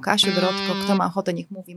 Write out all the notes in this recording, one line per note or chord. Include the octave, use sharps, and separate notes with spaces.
G3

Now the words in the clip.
Kasiu, Dorotko, kto ma ochotę, niech mówi.